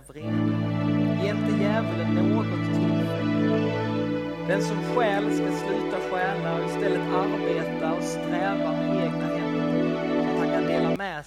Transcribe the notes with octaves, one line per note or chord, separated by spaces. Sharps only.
A2 E3 A3 D4 D5
E5
D5
B4
A4
E3 D4 B4
B4
A4
F#4
A4
B4
D5
E3 B3 D4
E5
D5
A4
F#4
F#4
F#4